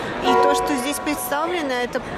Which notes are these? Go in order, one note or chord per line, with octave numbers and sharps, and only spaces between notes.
F#4 A#4 B5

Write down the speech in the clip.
И то, что здесь представлено, это,